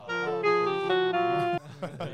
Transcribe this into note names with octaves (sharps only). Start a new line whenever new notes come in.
F3 A#4
A4
F3 G#4
G4
F3
F#4
F#3 F4